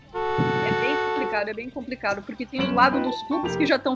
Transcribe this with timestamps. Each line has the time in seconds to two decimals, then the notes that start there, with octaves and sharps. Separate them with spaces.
0.15 F#4 A4
2.58 G1 F#2 C#4 D7 E7 F#7
2.92 D#4 F4 B4 G5
3.07 A5
3.31 G5 A5 C#6
3.43 F1 A#3 G4 F7